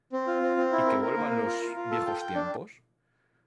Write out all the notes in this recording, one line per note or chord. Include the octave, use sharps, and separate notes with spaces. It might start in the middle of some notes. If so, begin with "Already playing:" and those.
C4
F4
C4
C4
E4
A#4
A#4
A#3
A#4
F4
F4
F4
A4
G5
G5
D4